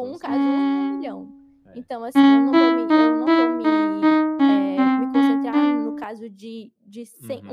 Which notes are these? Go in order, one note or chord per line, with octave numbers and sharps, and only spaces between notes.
C#4
C#4
E4
D#4
E4
D#4
D#4
C#4
C4
C#4
D4